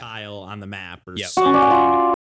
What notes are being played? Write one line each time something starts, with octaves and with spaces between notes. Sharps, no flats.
F#4
C#4
D5
F#5
F4